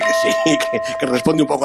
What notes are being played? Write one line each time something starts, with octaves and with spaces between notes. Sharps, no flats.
E5 C6 A#6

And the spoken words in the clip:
que sí, que, responde un poco